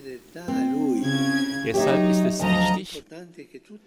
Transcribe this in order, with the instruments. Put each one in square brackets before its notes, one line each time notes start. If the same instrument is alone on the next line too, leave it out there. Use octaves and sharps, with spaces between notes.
[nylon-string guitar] C4
[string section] C#3 G#6
[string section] F#3 D#4 [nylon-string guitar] G4 C#5 E5
[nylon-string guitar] D2 F3 [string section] F#3 D#5 A#5